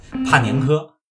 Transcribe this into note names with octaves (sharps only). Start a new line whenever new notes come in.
C4
A#2
C4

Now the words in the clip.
帕年科